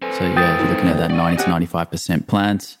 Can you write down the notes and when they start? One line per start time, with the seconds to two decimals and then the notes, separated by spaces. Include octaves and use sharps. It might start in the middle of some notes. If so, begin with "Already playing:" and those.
0.02 C4 A4 B4 C5 G#5
0.37 G#3 E4 G5 D#6 A6
0.59 D#3 C4
1.10 D5 D#5 F#5 C#6
1.37 G4 C#5 D#5 F#5 G#5 A#6